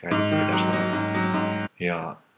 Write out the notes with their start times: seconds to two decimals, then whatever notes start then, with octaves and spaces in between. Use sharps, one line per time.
0.11 G#2
0.32 D#3
0.52 F#3
0.73 F#3
0.93 G#2
1.15 F#3
1.34 G#2